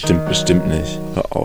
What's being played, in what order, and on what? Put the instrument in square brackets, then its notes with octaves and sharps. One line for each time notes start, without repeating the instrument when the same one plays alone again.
[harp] D#3
F#3